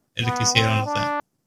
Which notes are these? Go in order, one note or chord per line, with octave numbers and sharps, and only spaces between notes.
B3
C4
D4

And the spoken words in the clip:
el que hicieron, o sea,